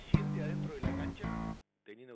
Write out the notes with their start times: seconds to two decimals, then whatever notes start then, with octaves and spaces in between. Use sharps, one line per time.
0.14 D3 G3
0.83 A1 F2 C#4
1.23 A1